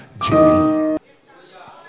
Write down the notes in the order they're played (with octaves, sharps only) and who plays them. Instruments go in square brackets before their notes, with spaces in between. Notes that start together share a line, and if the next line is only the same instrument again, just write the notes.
[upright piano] D6
[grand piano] D#3 [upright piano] D#5 D#6